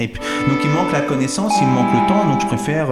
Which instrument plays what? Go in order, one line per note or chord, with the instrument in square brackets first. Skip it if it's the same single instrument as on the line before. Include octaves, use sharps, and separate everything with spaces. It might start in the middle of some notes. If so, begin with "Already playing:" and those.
[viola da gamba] B3 D4 A4
[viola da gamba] G3 G#3 E4 [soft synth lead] G#5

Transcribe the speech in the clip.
Et puis, donc il manque la connaissance, il me manque le temps, donc je préfère